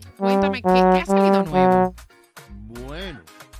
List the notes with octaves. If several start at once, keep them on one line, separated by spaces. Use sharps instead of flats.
G3
F#3
G3
F#3